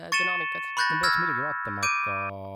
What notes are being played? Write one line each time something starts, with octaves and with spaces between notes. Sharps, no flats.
C#6 A6 C#7 D#7 E7 G7
B5 C#6 F#6 G6 A6 A#6
E6 F6 G#6 A#6
D6 G6 D7 D#7